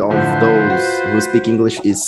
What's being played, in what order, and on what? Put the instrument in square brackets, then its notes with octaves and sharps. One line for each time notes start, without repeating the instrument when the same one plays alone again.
[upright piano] A2 D3 F3 [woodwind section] F4 B4 C5
[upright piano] F#4